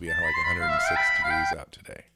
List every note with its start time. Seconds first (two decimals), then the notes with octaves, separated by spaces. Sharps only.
0.08 A5
0.25 B5
0.34 C6
0.44 B5
0.61 F5
0.69 E5
0.78 F5
0.87 G5
0.96 B5
1.24 F5
1.31 G5